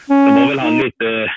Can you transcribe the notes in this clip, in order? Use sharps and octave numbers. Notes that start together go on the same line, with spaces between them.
C#4
D#4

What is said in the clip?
Sen var väl han lite